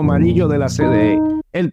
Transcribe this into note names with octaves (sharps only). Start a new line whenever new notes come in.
F2 A#2
D#4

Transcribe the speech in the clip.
amarillo de la CDE, el